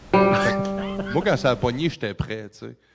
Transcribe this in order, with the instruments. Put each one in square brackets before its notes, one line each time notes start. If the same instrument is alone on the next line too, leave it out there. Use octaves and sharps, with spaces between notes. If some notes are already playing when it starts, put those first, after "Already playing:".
[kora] G3